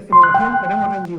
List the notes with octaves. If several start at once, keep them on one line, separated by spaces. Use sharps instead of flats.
C6
F#6
G5